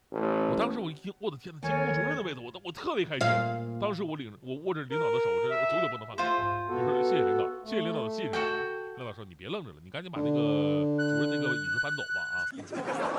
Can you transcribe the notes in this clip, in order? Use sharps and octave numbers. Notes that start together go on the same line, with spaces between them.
A1
D#2 A4 A#4 C#5 G#5
A#2 F5
A#4
E5
F4 C5
B3 F#4 A4
A3
F#4 A4 G5
D3
F#6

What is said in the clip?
我当时我一听，我的天呐，节目部主任的位子，我我特别开心。当时我领我握着领导的手，我这我久久不能放开。我说谢谢领导，谢谢领导的信任。领导说你别愣着了，你赶紧把那个主任那个椅子搬走吧啊！